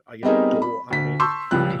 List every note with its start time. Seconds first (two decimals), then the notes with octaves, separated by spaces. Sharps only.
0.23 G3 B3 C4 D#4 G#4 A#4
0.62 B5
0.91 D2 B6
1.20 A5 C6 C#6 E6 G6
1.51 C#2 F3 G3 F#6